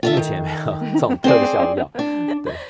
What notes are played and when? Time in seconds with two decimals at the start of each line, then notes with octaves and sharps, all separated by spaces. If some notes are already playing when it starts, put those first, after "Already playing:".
0.03 F4 A4 E5
0.17 D#3
1.24 C4 G#4 D5
1.99 D4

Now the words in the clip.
目前没有这种特效药，对，